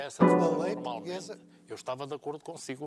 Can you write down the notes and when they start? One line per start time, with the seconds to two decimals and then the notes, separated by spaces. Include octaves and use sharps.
0.20 F3 F#3 G#3 B3 D4 B4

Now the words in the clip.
A, lei portuguesa eu estava de acordo consigo.